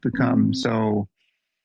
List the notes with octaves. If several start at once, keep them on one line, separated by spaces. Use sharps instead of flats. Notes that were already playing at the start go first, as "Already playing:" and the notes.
B3
A#2 C4